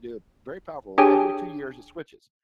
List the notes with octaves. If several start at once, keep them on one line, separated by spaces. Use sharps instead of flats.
D4 G4 G#4 C#5 G5 G#5